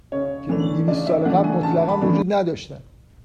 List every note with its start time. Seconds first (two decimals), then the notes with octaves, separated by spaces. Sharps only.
0.12 C#3 C#5
0.49 E3 A3 D4
0.87 C#3 D5
1.07 E5
1.25 E3 A3 D4 F#5
1.44 G#5
1.63 C#3 A5
1.88 B5
2.02 E3 A3 D4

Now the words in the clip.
که 200 سال قبل مطلقا وجود نداشتن.